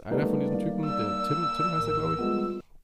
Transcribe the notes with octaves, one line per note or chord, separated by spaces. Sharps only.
G3 A3 B3 D#4 G4 A#4 D5
A#3
E6
D5
A1 A#4
G3 G#3 B3 F4